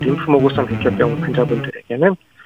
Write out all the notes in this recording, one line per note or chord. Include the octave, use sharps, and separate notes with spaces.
D3
E3
C#3
A2
A2
F#2
G2
D3
E3
D3
C#3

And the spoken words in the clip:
림프모구성 백혈병 환자분들에게는